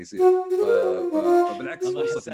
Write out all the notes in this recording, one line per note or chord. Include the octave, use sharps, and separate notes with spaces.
F#4
F#4
G#4
A#4
C5
F#4
F4
D#4
F4
F#4
A#4